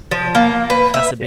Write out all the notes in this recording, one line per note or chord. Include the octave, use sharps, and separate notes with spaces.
F3
A#3
B4
E5